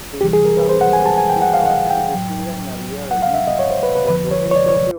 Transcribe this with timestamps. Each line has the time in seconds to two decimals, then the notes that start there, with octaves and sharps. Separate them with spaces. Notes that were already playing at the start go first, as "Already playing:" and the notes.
0.21 D2 C3 E3 G3 G4
0.33 G#4
0.45 A#4
0.57 B4
0.69 C5
0.81 F#5
0.93 G#5
1.06 A5
1.18 G#5
1.30 G5
1.42 F#5
1.54 F5
1.66 F#5
1.90 G5
2.14 A2 F#3
3.11 F#5
3.23 F5
3.34 E5
3.47 D#5
3.59 C#5
3.71 C5
3.83 B4
3.95 B4
4.07 F2 D3 F3 B4
4.31 C#5
4.51 C#5
4.56 D5
4.69 C#5